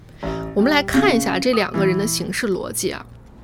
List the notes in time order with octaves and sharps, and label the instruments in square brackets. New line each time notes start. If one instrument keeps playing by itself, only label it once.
[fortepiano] A1
G3
C#3
D#6
E3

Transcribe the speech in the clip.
我们来看一下这两个人的行事逻辑啊，